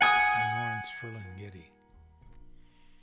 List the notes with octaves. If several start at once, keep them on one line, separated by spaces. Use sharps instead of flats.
F#5 G#5 D#6